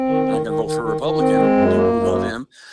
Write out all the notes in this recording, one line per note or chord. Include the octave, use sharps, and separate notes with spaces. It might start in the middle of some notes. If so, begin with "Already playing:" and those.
Already playing: C4
D#3
D#3
D#3
D#3
D#3
D#3
C4
G#3
F#2
A#3
F#2
A#3